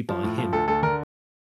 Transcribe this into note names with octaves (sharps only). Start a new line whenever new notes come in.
F3
A2
F3
D2 A4
D2 A4
D3 A#4